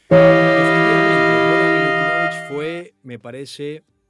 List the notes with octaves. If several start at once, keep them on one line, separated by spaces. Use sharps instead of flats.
E3 E4 G4 C#5 D#5 F5